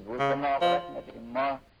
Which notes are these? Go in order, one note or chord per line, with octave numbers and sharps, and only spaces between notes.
C#3
F3